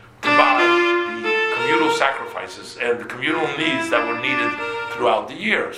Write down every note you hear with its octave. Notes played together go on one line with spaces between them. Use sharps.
D4
F4
A4
A#4
F4
E4
D4
D4
A#4